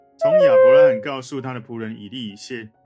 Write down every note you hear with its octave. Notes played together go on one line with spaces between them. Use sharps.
E5
D#5
C#5
C5